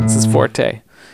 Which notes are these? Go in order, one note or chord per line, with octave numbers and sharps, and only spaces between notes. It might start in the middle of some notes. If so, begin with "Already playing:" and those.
Already playing: A2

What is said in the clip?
That's his forte.